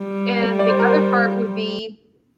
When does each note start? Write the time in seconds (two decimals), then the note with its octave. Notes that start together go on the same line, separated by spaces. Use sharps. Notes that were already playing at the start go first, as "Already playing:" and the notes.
Already playing: G3
0.59 D5
0.69 C5
0.79 A#4
0.89 C5